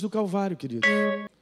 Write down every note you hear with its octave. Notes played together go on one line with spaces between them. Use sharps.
G#3 C#5 B6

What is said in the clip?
do Calvário, queridos.